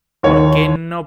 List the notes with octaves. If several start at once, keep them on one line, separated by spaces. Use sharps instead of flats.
D#2 D#3 C#5